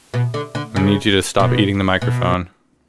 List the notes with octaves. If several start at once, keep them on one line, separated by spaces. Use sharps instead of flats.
B2
D3
D3
C#3
B2
B2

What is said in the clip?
I need you to stop eating the microphone.